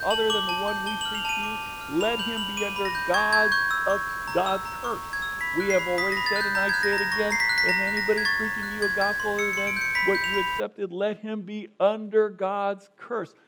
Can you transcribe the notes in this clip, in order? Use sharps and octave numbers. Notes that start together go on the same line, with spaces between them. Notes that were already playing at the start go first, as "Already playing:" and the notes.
Already playing: G6
A5 F#7
D6 F#7
A5
G6
A5 G7
F6 F#7
F7
A5 D#7
D6
A5
F6
B5 F7
G6 F#7
B5 F#7
D6 D#7
B5
A#6
G6
C#6 G#6
G6 G#6
C#6 G6
E6
C#6
G6
A#5
E6
A#5
C#6
A#5
G#6
E6
B5 B6
F#6
C7
B5
D#6 B6
B5 A#6
A6
F#6 G6
A#5 G6
F#6 G#6
A#6
A#5
A#6
C#6 A#6
A#5 C7
B6
F#6
B6
A#5 A#6
F#6
A#6
A#5
G#6
C#6 A6
A#5
F#6
C6 G#6
G6 G#6
C6
E6 C#7
C6 C#7
D7
G6 C#7
B5 B6
G6
F7
B5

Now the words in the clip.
other than the one we preach to you, let him be under God's, uh, God's curse. We have already said, and I say it again if anybody's preaching to you a gospel other than what you accepted, let him be under God's curse.